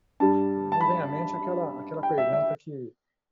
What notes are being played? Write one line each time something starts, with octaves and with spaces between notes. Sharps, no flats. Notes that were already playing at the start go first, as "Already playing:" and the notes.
G2 G3 A5
A5
B5
G5
E5
E5